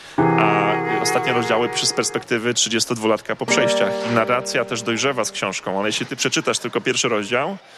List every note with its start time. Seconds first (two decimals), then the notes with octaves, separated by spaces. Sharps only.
0.18 C3 E3 F#4 G#4 A#4
3.48 G3 A#3